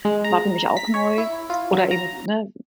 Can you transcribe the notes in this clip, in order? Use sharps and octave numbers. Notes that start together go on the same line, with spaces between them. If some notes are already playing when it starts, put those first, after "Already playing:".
G#3
A#5
B6
C#5
E4
F4
F#3
A#5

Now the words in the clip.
war für mich auch neu. Oder eben ne,